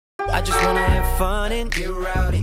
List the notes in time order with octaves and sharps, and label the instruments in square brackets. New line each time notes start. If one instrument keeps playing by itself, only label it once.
[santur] G4
F#3 A4 G5 E6
A#4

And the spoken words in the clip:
I just wanna have fun and get rowdy.